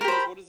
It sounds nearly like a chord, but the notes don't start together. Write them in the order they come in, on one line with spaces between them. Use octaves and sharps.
A#4 G4 C5 B5